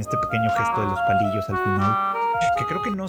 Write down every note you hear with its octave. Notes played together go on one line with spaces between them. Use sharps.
D#5
F5
A#3
F#3
F5
E5
F#4
G3
A#4
F5
G#4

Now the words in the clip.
este pequeño gesto de los palillos al final, que creo que no